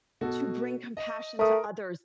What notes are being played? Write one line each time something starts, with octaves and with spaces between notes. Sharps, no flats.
B2 F#4 A4
D#5
A3 A#4 D#6